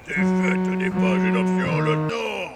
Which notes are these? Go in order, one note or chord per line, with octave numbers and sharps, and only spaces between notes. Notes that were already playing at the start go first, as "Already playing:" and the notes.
F#3
F#3
D#3